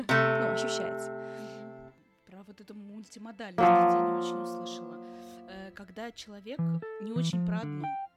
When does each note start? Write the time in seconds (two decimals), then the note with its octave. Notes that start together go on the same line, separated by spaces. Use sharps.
0.09 C3 A3
3.58 F3 F#3 A#3
6.59 E3
6.82 A4
7.16 E3
7.33 F3
7.63 D3
7.84 G5